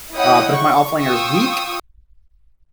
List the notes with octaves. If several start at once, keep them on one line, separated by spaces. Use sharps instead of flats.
E4 C#5 D#5 F#5 G5 D#6
C#6
F4 G5 C#6 D#6 E6